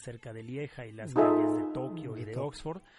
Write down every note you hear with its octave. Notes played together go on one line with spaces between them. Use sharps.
D#4 F4 G#4 A4 E5